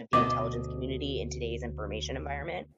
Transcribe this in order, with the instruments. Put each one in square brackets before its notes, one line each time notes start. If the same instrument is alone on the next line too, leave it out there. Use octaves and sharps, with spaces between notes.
[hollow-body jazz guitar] D2 B2 D#5 [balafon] D6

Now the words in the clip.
of the intelligence community in today's information environment.